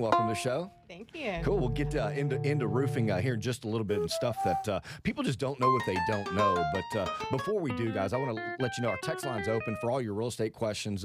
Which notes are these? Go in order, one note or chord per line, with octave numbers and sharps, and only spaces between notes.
F4
G1 D3
A#2
G#4
E5
G5
C6
A#5
A5
G#5
G4
C5
F5
A#5
A#5
D#5
A4
C#5
B3
C4
A#4
F4
G5
C5
F#4
F4
G4
D#5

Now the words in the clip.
Welcome to the show. Thank you. Cool. We'll get uh, into into roofing uh, here in just a little bit and stuff that uh, people just don't know what they don't know. But uh, before we do, guys, I want to let you know our text line's open for all your real estate questions.